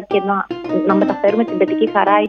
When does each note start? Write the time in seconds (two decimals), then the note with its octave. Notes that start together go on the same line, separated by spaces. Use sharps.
0.11 G4
0.51 F4
0.64 F4
0.69 D#4
0.90 D#4
1.01 C4
1.08 D4
1.28 F4
1.48 D#4
1.68 D#4
1.87 F4
2.07 D#4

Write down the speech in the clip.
και να, να μεταφέρουμε την παιδική χαρά ή